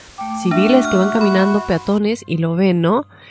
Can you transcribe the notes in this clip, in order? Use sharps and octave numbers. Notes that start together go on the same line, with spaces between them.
A3 G5 D6
D4 F#4 E5
F6
B5